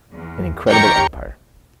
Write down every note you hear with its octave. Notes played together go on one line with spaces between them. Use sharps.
E2
D#3 G4 C#5 G5 A#5 C#7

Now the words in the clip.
an incredible empire.